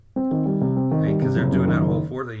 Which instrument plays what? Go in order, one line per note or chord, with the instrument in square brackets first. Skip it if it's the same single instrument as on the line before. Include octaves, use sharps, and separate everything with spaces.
[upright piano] C4
D#3
G3
C3
C4
D#3
G3
C3
F#1
F#2
D#3
F#1